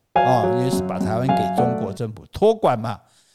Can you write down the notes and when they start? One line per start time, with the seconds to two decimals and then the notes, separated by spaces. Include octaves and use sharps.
0.15 F#3 F5 G#5
0.43 F#3
0.73 F#2
1.01 F#2
1.29 F#2 F5 G#5
1.57 A3 D5 F#5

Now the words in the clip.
啊，因为是把台湾给中国政府托管嘛。